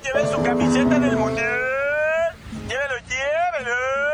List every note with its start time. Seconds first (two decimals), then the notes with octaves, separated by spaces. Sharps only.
0.14 A3 D5
0.37 E2
0.61 E2
0.85 C3
1.07 A3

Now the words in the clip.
Lleve su camiseta del mundial. Llévelo, llévelo.